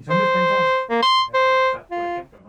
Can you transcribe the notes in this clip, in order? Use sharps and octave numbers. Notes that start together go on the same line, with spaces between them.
C5
A#3
C6
C5
F4